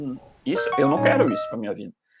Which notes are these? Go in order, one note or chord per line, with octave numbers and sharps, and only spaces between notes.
A#4 D5 E6 G6
F#5 C#6
A#2 G3 C#4 D#4 C#5 G#5
D#5 E6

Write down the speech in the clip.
Isso, eu não quero isso para minha vida.